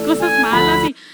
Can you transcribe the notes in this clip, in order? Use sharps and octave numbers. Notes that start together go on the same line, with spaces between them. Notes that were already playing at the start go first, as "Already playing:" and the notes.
Already playing: E3 A3 D4 A4
G#5
D2 D3 F3 B5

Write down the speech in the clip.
cosas malas y